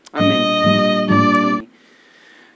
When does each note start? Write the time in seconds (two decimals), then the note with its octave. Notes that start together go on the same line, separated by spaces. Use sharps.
0.18 A#2 G3 D4 D#5
0.64 A#2 G3 D4
1.08 A#2 G3 D4 D5